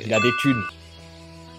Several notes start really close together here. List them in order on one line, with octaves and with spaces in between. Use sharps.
E7 D6 C7 F#6